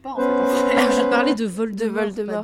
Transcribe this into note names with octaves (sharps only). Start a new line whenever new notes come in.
B3 C#4 B4 C5